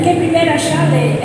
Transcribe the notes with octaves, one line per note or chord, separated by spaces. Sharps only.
D3